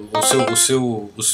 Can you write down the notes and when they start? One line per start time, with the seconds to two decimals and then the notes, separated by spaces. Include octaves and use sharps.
0.15 D#4
0.23 C4
0.31 C5
0.39 C4
0.47 F4